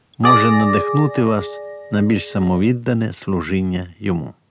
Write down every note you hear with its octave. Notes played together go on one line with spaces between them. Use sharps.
G#4 D5 A#6